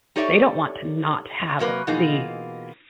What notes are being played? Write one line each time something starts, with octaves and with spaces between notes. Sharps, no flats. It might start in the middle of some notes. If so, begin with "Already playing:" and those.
D#4 G4 A4 C#5 D5 E5
C3 F#3 A#3 B4
B2 E3 A#3 D#4 F4 G#4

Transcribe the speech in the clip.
They don't want to not have the